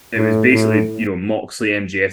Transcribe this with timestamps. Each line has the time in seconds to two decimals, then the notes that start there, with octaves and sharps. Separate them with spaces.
0.16 A2
0.53 A2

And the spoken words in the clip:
It was basically you know Moxley MJF.